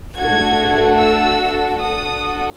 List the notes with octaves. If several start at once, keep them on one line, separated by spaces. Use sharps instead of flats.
A3 D4 F#4 A4 G#6
E6
D4 F#4 A4 D#6